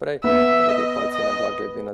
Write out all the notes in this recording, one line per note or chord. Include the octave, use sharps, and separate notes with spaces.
B3 E5
D#5
D#5